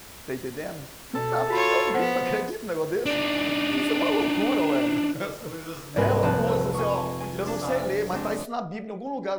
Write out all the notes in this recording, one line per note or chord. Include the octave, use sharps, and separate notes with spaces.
B2 A4
F4 F#4 C#5 B5
F3 B3 C5 F#5
D4 D#4
C2 G#2 A#3 C4 B4 G#5
F1 A5 F#6
G#5 C#6
G#5
D4
G#3 C4 D4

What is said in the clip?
tá entendendo? Juntava pro meu ouvido, tu acredita um negócio desse? Que loucura. Isso é uma loucura, ué. Deus é loucura. Assim, ó, eu não sei ler, mas tá isso na Bíblia, em algum lugar.